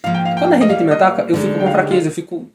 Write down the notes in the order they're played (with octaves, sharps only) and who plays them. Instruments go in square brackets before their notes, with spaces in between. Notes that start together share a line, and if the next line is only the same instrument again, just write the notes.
[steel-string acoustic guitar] G#2 F3 A#3 [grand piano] F5
[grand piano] G5
F5
G5
D#5
[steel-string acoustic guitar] A#2 G3 A#3 [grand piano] F5
[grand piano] D#5
F5
[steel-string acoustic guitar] D3 G#3 D#4
[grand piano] G5
F5
D#5
G4
F4